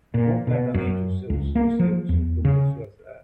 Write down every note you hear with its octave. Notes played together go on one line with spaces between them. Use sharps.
A#2
B2
F#2
C#2
A#3
F3
E2
C#3